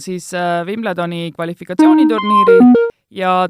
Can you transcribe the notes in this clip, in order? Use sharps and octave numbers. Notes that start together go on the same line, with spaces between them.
D#4
C6
A#4
B3
A#4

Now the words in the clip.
siis äh, Wimbledoni kvalifikatsiooniturniiri ja